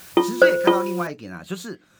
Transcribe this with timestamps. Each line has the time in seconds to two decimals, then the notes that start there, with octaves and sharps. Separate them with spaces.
0.17 F4
0.42 C5
0.67 F4